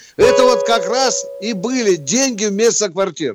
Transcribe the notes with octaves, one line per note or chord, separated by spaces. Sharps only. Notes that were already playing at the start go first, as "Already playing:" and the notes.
G#4 B4 C#5